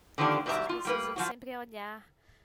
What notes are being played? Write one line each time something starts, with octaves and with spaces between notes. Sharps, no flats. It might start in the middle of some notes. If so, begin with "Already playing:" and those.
D3 D#3 F3 A#3 D4 G4
G#2 B2 G3 D4 E5 A#5
F4
G3 A#3 B4
F3 F#3 F#4